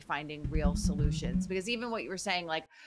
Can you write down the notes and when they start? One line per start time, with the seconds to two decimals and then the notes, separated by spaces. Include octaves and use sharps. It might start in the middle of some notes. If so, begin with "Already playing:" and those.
0.44 C#3
0.54 D#3
0.64 F#3
0.74 G#3
0.84 F#3
0.99 C#3
1.04 D#3
1.24 E3
1.33 F#3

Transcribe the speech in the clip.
finding real solutions because even what you were saying like